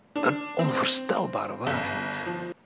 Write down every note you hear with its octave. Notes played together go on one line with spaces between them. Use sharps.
D4
C4
G1
F3